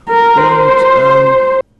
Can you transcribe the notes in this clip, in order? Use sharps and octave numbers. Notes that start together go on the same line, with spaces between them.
A#4
C5